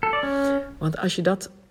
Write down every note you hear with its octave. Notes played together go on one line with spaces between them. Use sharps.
A4
D5
C#4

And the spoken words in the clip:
Want als je dat